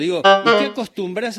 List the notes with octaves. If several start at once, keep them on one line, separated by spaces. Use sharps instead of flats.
G3
A#3
G#3